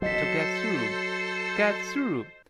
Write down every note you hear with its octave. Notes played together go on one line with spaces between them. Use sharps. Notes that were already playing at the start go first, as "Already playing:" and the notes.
F#3 A4 C5 D#5 B6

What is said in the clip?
to get through，get through